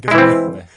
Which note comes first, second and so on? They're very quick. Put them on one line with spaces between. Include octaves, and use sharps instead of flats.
G#3 E4 E3 C4